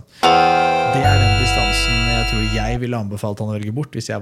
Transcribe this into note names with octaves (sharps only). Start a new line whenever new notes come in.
E2 B3 C5 F5 G5
G1 E4 F#5 F6